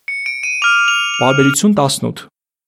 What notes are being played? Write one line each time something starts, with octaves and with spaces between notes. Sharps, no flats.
C#7
D7
D#7
D6 F6 F7
F7
F7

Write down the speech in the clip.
Բարբերություն 18